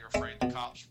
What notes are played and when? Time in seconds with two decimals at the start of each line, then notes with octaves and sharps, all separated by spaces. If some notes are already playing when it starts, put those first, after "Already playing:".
0.14 G#3 E5
0.42 B2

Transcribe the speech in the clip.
are afraid the cops